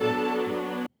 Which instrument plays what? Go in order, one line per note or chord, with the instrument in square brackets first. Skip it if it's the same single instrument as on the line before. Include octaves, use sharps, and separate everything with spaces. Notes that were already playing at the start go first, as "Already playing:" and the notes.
Already playing: [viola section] F#3 B3 D4 A4 A5